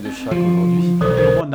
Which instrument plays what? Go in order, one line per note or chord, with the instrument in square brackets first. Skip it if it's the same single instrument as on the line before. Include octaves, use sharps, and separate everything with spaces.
[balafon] C4
[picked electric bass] F3
[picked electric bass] B1 [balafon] E3 A4 C5
[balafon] A#4 C5